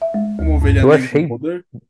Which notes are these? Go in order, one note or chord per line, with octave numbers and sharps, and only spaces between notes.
E5
G#3
D2
G2